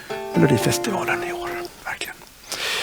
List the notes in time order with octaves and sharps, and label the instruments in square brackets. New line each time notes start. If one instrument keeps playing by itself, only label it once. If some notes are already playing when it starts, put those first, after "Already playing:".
[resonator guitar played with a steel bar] A3 [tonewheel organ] G4
[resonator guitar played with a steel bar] D4
[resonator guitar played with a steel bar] C4 [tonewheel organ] F4
[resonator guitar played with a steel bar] A#2
F3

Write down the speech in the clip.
Melodifestivalen i år. Verkligen.